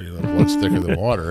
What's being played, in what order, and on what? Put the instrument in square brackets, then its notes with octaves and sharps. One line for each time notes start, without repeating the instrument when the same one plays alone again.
[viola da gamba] D4